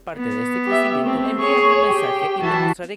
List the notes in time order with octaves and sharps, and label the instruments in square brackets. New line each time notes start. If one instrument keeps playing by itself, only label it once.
[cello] B3
[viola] G4 E5
A3 C4
[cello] G#4 [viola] C#5 C#6
[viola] G4 G5
[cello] E3 E4 [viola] F#4 A5